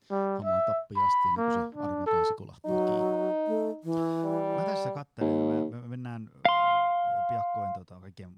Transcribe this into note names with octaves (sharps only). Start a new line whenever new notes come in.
G3
E5
B5
A#3
D4
A4
F#3 D#4
A3
E3
G3
D#2
F5 C6